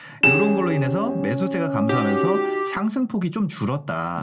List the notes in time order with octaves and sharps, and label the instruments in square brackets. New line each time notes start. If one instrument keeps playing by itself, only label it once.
[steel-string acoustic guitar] E2 G4 G#4 [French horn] C#4 [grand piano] E7
[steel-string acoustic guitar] D#4 F#4 [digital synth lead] G4